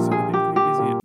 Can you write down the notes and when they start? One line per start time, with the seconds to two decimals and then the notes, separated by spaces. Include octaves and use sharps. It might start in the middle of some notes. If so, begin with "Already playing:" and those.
Already playing: A#1 A#2 G3 A#3
0.11 G#4
0.33 G4
0.56 G4
0.78 A#2 G3 A#3